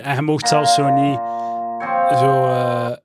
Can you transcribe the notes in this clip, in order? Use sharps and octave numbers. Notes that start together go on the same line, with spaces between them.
A#2 A#3 A#5
F3 C4 C#5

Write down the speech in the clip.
en je mocht zelfs zo niet zo eh,